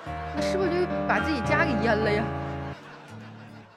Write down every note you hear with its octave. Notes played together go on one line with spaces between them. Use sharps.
D#2
D3 G3
D#2
D3 G3
E2 F6 G6
C#3 E3 G3
E2
C#3 E3 G3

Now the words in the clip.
那是不是就把自己家给淹了呀？